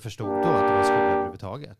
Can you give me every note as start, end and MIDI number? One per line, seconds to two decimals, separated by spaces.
0.21 1.30 58
0.21 1.30 62
0.21 1.30 67